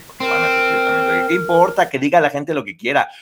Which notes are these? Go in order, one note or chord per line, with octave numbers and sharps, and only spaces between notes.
C4 A#4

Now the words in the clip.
Porque van a decir que yo también soy gay. ¿Qué importa que diga la gente lo que quiera?